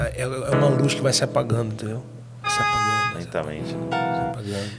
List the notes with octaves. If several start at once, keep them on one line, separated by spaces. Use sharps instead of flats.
D3 E3 G#3
G#4 G#5 D#6
C3 E3 F#3 G#3
A#4 F5 F#5 A5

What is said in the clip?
é, é uma luz que vai se apagando, entendeu? Vai se apagando. Vai se Lentamente, né? apagando, vai se apagando.